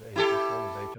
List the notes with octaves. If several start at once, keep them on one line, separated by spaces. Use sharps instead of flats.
E4 G4 A4